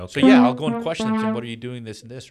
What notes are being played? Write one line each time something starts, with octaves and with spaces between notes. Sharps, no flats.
C4
B3
A#3
A3